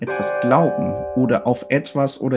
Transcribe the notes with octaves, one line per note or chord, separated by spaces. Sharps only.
G4 C5 D5 F#5 G#5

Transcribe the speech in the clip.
etwas glauben oder auf etwas oder